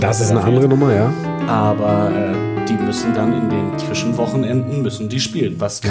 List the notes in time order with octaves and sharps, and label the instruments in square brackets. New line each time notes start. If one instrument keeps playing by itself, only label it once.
[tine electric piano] G#3 [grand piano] G4
[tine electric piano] E3 [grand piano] F4
[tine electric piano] C#4
[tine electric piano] C3 [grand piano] E4
[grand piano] G#4
G4
[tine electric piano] E3
[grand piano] G4
[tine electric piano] E3
[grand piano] D4
[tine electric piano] E3 [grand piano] C#4
[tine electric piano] A2 [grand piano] D#4
[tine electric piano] E3 [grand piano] E4
[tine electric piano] G3 [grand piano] F#4
[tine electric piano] A2 [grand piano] G#4
[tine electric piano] G3 [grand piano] G4
[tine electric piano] B3 [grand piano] F#4
[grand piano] E4
[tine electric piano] B3 [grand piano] F4
[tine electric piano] D3 [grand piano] E4
[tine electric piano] D3 [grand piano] D4
[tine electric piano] D3 [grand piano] D#4
[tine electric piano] G3 [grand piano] D#4
[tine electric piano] A3 [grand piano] D#4
[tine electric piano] G#2
C4
G#2
A3
E3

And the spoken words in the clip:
Das ist eine da andere Nummer, ja. Aber äh, die müssen dann in den Zwischenwochenenden müssen die spielen, was ja.